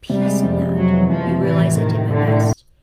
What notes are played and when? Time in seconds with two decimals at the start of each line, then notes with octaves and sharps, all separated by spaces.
0.08 C3 G3
0.26 G#3
0.43 F2
0.59 F2
0.76 F2 F#3
0.93 E3
1.10 F2 F3
1.27 C3
1.43 A2 E3
1.60 A2
1.77 A2 D#3
1.94 A2
2.10 A2 D3
2.28 A2